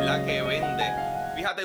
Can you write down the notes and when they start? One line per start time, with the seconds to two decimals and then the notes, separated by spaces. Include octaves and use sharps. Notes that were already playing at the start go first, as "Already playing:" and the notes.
Already playing: C#2 C#3 F#3 C#4 D#5 F5
0.10 D#5
0.28 D#5
0.46 D#5
0.63 F#5
0.81 G#5
0.98 F5
1.15 F#5